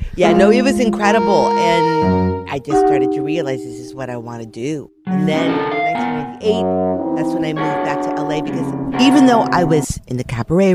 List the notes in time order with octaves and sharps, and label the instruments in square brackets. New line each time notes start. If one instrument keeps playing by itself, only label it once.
[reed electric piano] G#3 F4
[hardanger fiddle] A#4
[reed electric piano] F#2
[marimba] D#4 G4 F#5
[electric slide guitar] F#3
C#4 D#4 F#4 C5 D#5
D4 D#4 A4 A#4
F5
B3 A#4 G#5 A#5
[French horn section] F#2
E3 C4 D#4
[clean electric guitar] D4 F#4 G#4 C#5
F2 A#2 C#3
D2 C3 F#4 A#4 C5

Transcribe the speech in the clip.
Yeah, no, it was incredible. And I just started to realize this is what I want to do. And then 1998, That's when I moved back to LA because even though I was in the cabaret